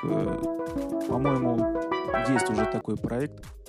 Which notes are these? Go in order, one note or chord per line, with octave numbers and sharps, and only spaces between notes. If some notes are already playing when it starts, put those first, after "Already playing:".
Already playing: B5 D6
E4
B4
E4
B4
C#4
E4
G4
B4 B5 D6
E4
E4
B4
F#4 B5 D6
C#5
E5 G5
C#5
F#5 A#5
F#4
F#4 E5 G5